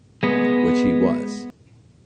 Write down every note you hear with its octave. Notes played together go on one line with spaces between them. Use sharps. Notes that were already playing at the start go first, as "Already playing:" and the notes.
G#3 B3